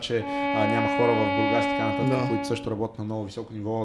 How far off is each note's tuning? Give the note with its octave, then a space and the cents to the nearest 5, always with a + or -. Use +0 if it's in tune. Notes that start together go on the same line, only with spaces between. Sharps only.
C#4 +30